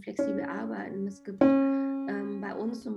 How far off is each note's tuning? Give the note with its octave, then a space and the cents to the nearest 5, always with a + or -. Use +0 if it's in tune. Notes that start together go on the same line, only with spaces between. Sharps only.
C#4 +20
C#4 -30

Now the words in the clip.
flexibel arbeiten. Es gibt ähm, bei uns zum